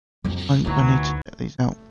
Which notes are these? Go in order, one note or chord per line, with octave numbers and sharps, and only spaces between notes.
F2 F#3
D2 E3 F#3 D#4